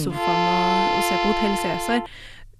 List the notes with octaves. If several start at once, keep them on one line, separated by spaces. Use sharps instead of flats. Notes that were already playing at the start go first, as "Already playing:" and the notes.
F4 A4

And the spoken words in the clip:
i sofaen og, og, se på Hotell Cæsar.